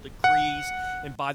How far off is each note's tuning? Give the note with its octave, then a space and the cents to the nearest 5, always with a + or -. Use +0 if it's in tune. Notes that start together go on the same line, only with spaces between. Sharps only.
F#5 -5